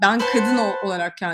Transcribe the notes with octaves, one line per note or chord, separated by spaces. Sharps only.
B4 C5 F#5 A5